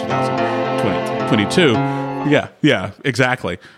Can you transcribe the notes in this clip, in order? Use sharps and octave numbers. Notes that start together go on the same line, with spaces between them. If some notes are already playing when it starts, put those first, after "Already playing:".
Already playing: A3 C4 F4
C3
A#2
C3
C3
C#3 C#4 F#4 C5 F5 A5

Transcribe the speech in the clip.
2022. Yeah, yeah, exactly.